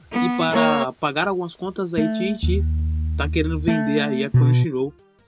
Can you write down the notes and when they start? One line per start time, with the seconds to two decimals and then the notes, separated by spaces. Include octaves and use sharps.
0.11 B3
0.50 A#3 C#5
1.98 A3
2.43 D#2
3.68 A3
4.34 B2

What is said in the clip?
e para pagar algumas contas a AT&T tá querendo vender aí a Crunchyroll